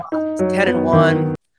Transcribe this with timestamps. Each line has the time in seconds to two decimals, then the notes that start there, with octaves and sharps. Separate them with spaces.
0.12 D#4
0.39 F#3
0.66 B3
0.93 D#3